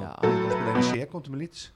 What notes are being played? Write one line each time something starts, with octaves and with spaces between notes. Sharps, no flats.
A2 F#3 A4
B4
B2 F#3